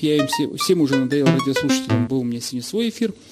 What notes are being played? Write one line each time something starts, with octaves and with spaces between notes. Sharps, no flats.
D#5
A#5
D6
B4
A6
E3
C#6
B4
C4
A2